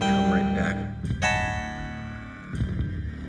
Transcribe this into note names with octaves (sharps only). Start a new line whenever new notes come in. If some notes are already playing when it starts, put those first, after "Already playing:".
C2 G3 G5
C#5 D#5 F#5 G#5 A5 B5